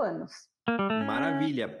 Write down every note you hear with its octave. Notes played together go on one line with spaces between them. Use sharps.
A#3
G3
A3
C#4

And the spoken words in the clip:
ânus. Maravilha.